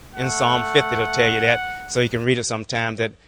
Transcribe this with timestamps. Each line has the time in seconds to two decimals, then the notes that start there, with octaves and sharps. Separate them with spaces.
0.15 A3 F#5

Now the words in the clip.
In Psalm 50, it'll tell you that. So you can read it sometime that